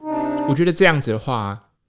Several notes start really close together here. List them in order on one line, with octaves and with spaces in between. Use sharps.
D#4 C3 D4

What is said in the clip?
我觉得这样子的话